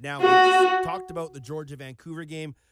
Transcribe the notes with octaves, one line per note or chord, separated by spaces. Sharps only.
F#4